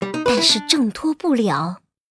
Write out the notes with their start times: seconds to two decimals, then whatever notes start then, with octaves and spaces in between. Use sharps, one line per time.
0.02 G3
0.14 D#4
0.26 B4
0.38 E4
0.49 D4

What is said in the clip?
但是挣脱不了。